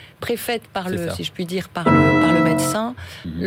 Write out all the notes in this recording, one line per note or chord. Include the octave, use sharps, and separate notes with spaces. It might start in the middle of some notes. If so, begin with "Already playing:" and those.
F#1 G#2 E5 E6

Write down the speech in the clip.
préfaites par le, ça. si je puis dire, par le, par le médecin, Mhm.